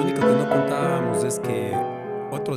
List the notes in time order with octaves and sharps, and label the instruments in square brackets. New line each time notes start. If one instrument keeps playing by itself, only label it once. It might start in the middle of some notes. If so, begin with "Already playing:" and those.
Already playing: [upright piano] C#3 A4
A3 B4
C#3 E5
F3
G#3
B2
B2 G5
G#3
G#3